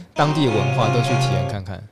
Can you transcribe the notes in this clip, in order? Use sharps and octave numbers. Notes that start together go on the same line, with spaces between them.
F#3 C4 D#4
C3 F#3 C#4 F4
C3 F#3 C#4 F4
C3 F3 A#3 C#4 F4